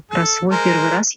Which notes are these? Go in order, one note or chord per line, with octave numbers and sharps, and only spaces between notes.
A4
G#3 A#4 C5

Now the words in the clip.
про свой первый раз,